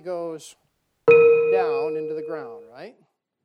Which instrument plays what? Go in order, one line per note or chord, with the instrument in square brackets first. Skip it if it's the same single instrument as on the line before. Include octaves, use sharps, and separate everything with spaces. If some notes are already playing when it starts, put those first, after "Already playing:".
[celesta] A#4 D#7